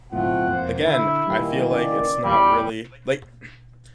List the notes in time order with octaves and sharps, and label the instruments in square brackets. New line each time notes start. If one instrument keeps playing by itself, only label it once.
[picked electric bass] D1 B1 A2 [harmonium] A3 C4 F4 [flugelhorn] F#5
[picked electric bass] E1 F2 [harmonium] A#3 C5
[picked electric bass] D3 [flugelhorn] E4 [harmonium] E5
[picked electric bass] A#2 G3 [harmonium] D#3 E3 A#3
[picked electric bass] C#3 [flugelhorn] D5
[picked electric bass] E2 [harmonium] E3 [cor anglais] G3 [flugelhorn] G5